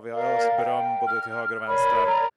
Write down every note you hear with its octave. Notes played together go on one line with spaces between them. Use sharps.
A#4 D5 F5
G5
F6
A#4 C#5 D5 B5
A#4 D5 A#5